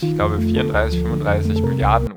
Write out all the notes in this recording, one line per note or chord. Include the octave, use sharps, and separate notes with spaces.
D#3 F4
F2
A3
D3 A4
D2
F3
D3
F2
A3
A4
C3 A#4
C2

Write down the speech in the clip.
ich glaube, 34, 35 Milliarden